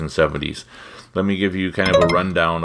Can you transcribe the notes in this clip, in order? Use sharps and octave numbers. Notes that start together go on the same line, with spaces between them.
C6
C#5
D#5
C6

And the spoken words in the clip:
and 70s. Let me give you kind of a rundown